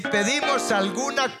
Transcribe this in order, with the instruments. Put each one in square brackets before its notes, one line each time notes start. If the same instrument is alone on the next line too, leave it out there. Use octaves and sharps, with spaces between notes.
[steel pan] C#4 [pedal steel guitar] D5 E5 F#6
[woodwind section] A#3 F4 [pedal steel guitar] D4 G4 C5 [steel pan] D#5 G5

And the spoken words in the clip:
pedimos alguna